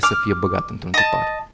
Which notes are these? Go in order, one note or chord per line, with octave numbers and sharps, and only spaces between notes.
D6 F6
D#5 A5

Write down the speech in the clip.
să fie băgat într-un tipar.